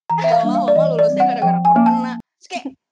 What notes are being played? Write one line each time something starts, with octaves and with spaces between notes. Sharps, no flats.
E3 A#5
E5
F5
G3 A#3 D4
F5
D5
E3 D#5
D5
G3 C4
F#5
F3 G5
G#5
A#3 C#4
A5